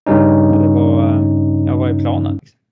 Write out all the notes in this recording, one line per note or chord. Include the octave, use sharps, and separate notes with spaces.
G2 C#3 G3 C#4 D#4